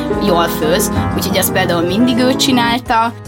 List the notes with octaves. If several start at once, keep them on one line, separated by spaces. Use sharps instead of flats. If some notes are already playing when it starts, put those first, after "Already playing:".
Already playing: D#3 B3 D4
G#3
F3
B3
F3
G#3
F2
F3
A#3
C3
F3
C4
E4
A3
C#3
G#3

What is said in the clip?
jól főz, úgyhogy ezt például mindig ő csinálta.